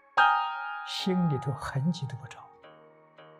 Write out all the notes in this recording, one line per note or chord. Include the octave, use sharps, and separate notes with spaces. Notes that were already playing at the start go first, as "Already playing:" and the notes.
G5 G#5 A#5 D#6 F6 G6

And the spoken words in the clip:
心里头痕迹都不着。